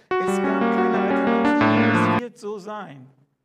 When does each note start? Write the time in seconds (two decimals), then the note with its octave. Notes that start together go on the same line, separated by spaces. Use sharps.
0.11 F#4
0.28 G3
0.44 C#4
0.61 A#3
0.78 F#4
0.94 G3
1.10 C#4
1.27 A#3
1.45 D4
1.61 A2
1.77 A#3
1.95 F3